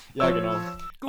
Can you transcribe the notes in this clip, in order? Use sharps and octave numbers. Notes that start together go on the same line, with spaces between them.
F3 C#5 E6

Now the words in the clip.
Ja, genau. Gut.